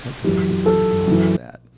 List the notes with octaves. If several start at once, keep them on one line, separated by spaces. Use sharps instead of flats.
F#2 E3 G4
A4
F#2 E3